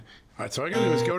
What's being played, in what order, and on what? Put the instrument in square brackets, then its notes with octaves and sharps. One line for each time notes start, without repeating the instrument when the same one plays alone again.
[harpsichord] B2 C4 [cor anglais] A#4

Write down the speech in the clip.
All right. So all you got to do is go